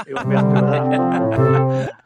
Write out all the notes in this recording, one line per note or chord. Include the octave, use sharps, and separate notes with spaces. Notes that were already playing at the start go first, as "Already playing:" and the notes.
C3 G3
D3
D3
C4
F3
A2
C3 A4
C4